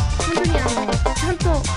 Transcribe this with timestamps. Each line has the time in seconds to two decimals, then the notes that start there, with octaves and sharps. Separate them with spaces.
0.19 F3
0.37 A#3 D4
0.54 A#3 D4
0.66 A#3 D4
0.77 C4 E4
0.88 A#3 D4
1.06 C4 E4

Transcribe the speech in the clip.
本当にあのちゃんと